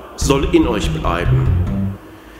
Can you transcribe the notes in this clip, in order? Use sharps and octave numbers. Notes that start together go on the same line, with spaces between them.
D#3
F3
F3
D#3
D3
C3
F2
G2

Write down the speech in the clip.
soll in euch bleiben.